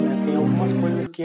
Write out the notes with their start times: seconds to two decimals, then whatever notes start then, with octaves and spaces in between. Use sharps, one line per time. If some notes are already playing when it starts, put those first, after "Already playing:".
Already playing: G3 A#3 D#4
0.35 B2 G3 C4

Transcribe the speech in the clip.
né, tem algumas coisas que